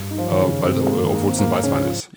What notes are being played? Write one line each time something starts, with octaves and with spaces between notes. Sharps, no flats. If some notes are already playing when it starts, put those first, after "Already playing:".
Already playing: G2
D#4
F3 F4
D#3
C#3 C#4
G2 C3 C4
G#3
A#3
D#3 G#3
A#3
C4
G#2 A#3
C#3 C#4
F3
F4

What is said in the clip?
weil, äh, obwohl es ein Weißwein ist.